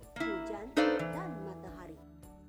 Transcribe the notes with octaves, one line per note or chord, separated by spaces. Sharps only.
A#3 E4
D#4 A4 B4 C5 D5 F5
E3